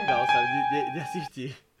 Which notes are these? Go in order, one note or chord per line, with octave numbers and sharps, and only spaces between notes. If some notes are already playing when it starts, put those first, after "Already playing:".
Already playing: G#5
G5
G#5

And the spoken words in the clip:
legal, sabe? De, de, de assistir.